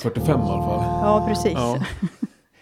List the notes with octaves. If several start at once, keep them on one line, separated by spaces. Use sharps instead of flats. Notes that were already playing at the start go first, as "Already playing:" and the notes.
D#1 F3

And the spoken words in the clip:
45 i alla fall. Ja, precis. Ja.